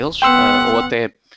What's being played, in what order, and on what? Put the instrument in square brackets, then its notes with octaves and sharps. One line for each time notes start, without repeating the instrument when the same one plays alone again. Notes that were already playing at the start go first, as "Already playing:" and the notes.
[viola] B3 F#5 [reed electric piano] G5 C6 E6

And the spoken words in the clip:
eles, uh, ou até,